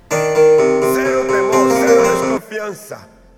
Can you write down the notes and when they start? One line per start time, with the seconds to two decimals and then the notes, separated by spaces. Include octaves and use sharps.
0.11 D#3 D4
0.35 D#3
0.59 C3
0.82 C3
1.05 C3
1.29 C3
1.53 C3 C4
1.70 A#3
1.75 C3
1.87 A#3
1.99 F2
2.04 C4
2.22 C3